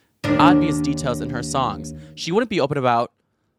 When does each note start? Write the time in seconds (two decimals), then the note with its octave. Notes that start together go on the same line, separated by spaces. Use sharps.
0.24 D#2 D4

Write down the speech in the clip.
obvious details in her songs, she wouldn't be open about